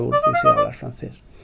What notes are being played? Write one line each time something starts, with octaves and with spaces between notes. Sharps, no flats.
D5
D#5
F5
D#5
D5